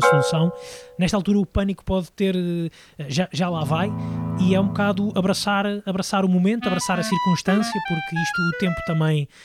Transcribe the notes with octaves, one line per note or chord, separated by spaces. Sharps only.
B4 C#5 F#5 G#5 C6 E6
E2 A2
B3
B5
A3
B5
G4
A#3
A5
G5
G#5
F6
B4
E5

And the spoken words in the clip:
solução. Nesta altura o pânico pode ter, já, já lá vai, e é um bocado abraçar, abraçar o momento, abraçar a circunstância, porque isto o tempo também